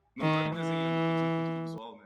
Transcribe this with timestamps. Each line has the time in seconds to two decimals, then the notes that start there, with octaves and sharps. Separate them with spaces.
0.21 D#3
0.57 E3